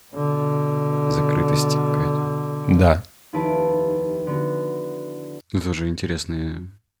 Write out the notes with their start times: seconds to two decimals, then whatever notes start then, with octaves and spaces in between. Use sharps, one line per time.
0.13 B2 D3
3.33 F1 D#2 E4 B4 A5 D7
4.27 D3 B3 F#4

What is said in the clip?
закрытости какая-то. Да. Ну, тоже интересные,